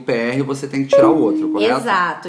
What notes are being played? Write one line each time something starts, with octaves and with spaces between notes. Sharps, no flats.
C#5
E4
D#4